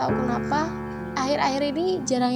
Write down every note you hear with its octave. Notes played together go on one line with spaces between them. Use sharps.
D2 A4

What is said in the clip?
tahu kenapa akhir-akhir ini jarang